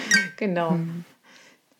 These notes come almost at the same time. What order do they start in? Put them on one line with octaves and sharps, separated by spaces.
A#6 G6 C#7